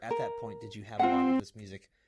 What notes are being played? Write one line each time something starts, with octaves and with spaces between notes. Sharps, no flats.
A#4
C4 F4 F#5